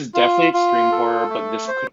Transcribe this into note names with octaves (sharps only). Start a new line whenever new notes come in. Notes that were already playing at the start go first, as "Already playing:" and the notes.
F4
F4
A4
A3
C5